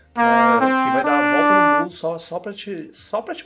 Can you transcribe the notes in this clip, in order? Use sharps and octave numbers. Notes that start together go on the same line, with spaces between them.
A#3
C4
D4